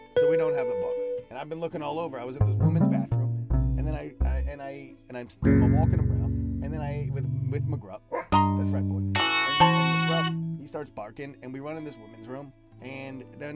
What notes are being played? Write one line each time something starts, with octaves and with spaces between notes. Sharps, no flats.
B4
G#2
G#2 D#3 E3
C#3 G3 A3 C4
A#2
A#1 C3
C2
C#2 F#2 A#2 C#3
G2 D#5 A#5 C6
E3 A3 F#4
E3 C5 A5